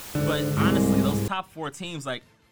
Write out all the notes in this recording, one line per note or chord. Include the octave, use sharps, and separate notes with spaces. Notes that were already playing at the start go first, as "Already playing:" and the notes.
G#2 D3
C2 G#2 G#3